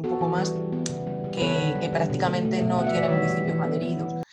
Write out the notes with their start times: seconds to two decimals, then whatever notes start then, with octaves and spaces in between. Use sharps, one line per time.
0.04 B3 F#4 A4
0.21 E3
0.38 G3
0.55 E3
0.73 B3
0.90 C#3
1.07 G3
1.24 C#3
1.37 B4
1.41 B3 A4 C#5
1.58 D3
1.75 G3
1.93 D3
2.10 B2
2.27 A3
2.45 A3
2.61 B2
2.78 B3 F#5
2.87 E5
2.95 E3 D5
3.03 C#5 E5
3.13 G3
3.31 E3
3.48 E3
3.65 B3
3.82 B3
3.99 E3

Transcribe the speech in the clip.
un poco más, que, que prácticamente no tiene municipios adheridos.